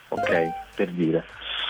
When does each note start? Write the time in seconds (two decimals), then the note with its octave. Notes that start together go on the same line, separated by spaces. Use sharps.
0.17 F5
0.23 C5
0.29 D#5
0.35 G5